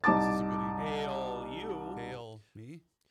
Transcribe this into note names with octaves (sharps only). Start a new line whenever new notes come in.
C2 D#4 A5 D6 A6